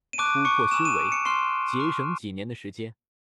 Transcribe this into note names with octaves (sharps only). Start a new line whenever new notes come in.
D#7
A5 C#6 D6 F#6 D7
C#6 C#7
G#5 B5 E6 E7
D#7
D7
C#7
C6 F6 C7
A#5 C#6 F6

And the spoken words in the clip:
突破修为，节省几年的时间。